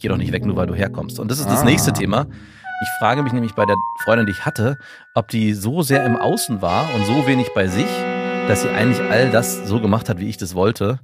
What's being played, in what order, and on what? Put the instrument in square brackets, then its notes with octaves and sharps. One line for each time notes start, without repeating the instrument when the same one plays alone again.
[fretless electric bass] D2 B2
B2 G#3
D2 G#2 C3
[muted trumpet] F#5
D4
[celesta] A#5 C6
F#6 A6
F#4 F5 F#5 D#6 G#6 D#7
[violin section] G#4 B4
[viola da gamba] F#3 G3 B3